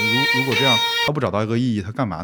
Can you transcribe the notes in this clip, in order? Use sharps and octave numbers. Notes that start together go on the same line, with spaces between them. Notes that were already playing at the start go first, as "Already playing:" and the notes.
Already playing: A#4
A4
A#4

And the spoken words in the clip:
如如果这样，他不找到一个意义，他干嘛？